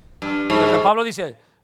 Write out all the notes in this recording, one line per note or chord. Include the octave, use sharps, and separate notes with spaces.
G2
G#2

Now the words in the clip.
O sea que Pablo dice,